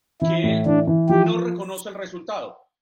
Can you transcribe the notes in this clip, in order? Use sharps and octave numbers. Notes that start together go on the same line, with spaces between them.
E3 E4
A2
E3 D4
E3
F3 G4